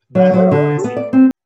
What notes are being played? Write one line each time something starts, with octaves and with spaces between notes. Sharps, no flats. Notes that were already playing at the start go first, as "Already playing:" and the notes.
F#3
F#3
D3
B3
D5
C4